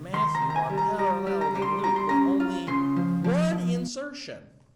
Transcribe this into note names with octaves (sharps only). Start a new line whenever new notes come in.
D#3 C6
A#5
D#3
A#5
G#5
G3
A#5
G3 A#5
G3
A#5
G3
C6
G3 A#5
C6
C#4 A#5
F4
C#3 C6
F3
F3
F3